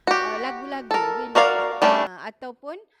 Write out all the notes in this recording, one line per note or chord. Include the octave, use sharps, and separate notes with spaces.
F#4 G4
A4 A#4
F#4 A#4 D5 F5
G3 A3 C#4 D4